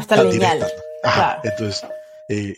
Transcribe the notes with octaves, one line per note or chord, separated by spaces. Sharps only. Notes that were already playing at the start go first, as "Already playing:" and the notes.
A#4
D#5
D#5
D#5
D#5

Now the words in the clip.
está tan lineal. directa. Ajá, claro. Entonces, eh,